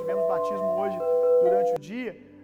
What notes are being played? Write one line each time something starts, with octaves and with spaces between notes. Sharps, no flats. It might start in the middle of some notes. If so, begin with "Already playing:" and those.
Already playing: B4 C6
E5
C6
E5
G5
B4
B4
F5